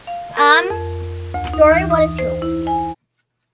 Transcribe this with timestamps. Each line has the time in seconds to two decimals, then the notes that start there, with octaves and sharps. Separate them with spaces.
0.07 F5
0.37 A#4
0.70 F2
1.34 D2
1.54 D#4
1.72 E3
1.90 D#6
2.19 C5
2.42 E4
2.67 G#5